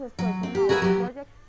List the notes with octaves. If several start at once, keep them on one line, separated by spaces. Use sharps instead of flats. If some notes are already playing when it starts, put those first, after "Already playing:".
F#3
C4
G4
F#4 G#4 A#4 B4 E5
F#3 G4